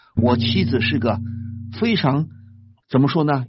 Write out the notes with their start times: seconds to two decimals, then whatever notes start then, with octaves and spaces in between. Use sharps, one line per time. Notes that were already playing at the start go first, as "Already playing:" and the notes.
0.17 G2 B2 A3 A#3